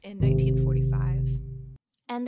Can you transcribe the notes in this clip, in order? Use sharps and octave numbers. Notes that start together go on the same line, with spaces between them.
G#1 C3